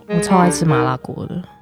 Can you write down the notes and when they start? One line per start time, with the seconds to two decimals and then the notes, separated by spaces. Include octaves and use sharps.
0.09 G#3
0.29 G3
0.42 D3
0.67 D#3